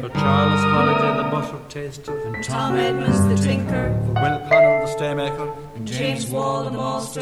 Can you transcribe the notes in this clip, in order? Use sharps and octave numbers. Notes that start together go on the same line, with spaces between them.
G2 D3 A#4 D5 D#6
D3 A3 B3 C#4
A4
B6
F#4
G2
B1
D1
F#5
A4 E5 C7